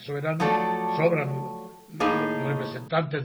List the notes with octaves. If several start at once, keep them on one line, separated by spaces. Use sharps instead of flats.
F3 F#3 A3 A4 D5
A2 A#3 D#4 G#4